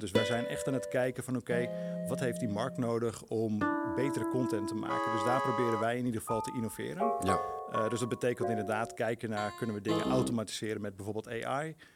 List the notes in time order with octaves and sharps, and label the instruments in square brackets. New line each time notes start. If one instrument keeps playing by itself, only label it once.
[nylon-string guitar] B4 [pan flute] D5
[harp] F3 G#3 C5 [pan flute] D#5
[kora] D4 [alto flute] E4
[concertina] G#4 C#5 B5
[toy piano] A5 D#6
G4 G#4 A#4 C#5 F5 G#5
A4 C5 D#5 F#5 C#6 E6
D#5 B5 C#6
F#4 C5 D5 F5
[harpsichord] F4
[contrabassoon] E3 [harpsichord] G#3 A3 F4
[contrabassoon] C2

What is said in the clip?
Dus wij zijn echt aan het kijken van oké, okay, wat heeft die markt nodig om betere content te maken? Dus daar proberen wij in ieder geval te innoveren. Ja. Uh, dus dat betekent inderdaad kijken naar kunnen we dingen automatiseren met bijvoorbeeld AI,